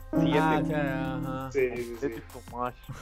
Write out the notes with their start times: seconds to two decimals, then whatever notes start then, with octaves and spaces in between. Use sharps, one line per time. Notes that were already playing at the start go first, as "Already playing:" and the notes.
0.13 E3 C#4 D#4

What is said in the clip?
7. Ah, claro, ajá. Sí, sí, sí.